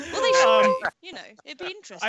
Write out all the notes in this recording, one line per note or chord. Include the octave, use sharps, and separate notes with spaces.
C5